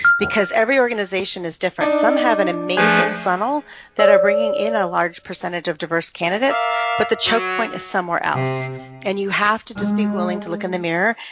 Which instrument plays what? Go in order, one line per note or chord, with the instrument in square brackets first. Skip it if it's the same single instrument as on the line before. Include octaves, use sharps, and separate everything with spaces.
[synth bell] F6
[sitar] D4 [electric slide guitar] D#4
[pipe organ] F3 A3 B4 [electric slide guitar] G#4
[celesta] C#5 D5 E6
[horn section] A#4 D5 E5 F5
F#3
[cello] C3
[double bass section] G#3